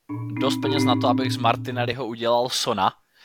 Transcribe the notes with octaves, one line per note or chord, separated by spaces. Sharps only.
A#2 D4
C4 D#4
A2 D#4 G4
C4 D#4
D4
C4
A#2
A#2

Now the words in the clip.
dost peněz na to, abych z Martinelliho udělal Sona,